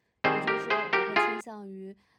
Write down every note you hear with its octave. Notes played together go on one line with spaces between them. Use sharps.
D#3 G3 C4 G#4 C5
G4 A#4
G#4 C5
G4 A#4
F4 G#4